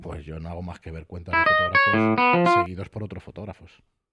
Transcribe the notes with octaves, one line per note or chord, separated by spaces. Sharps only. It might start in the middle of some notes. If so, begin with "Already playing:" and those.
E4
D#5
C#5
A2
B3
F3
F4